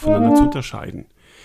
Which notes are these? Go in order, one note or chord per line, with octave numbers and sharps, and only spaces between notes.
D#4
A#3
D4